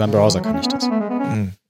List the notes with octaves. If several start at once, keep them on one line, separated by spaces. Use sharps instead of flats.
C#3
D#3
E3
F#3
A3
C#4
B3
C#4
B3
A3
G#3
B3
C#4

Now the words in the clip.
beim Browser kann ich das. Mhm.